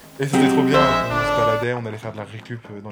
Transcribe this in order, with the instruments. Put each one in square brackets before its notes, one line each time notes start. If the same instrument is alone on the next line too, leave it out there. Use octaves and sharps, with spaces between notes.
[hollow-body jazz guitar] F#3 G#3 G4 [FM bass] C4
[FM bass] A#1 [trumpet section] G#3 E5 [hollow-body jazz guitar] C5
[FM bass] G1 [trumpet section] D4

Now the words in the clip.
Et c'était trop bien, on se baladait, on allait faire de la récup euh, dans